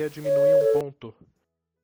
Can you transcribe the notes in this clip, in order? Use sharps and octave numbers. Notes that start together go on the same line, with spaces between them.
C#5
A4